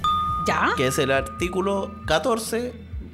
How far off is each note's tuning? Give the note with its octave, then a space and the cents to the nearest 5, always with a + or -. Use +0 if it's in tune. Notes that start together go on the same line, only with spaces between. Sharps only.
D#6 -20